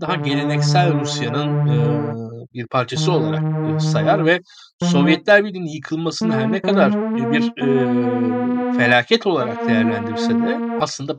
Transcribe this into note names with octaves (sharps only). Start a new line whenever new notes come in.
D#3
D3
D#3
F3
A3
F#3
G3
G#3
A3
A#3
B3
A3
A#3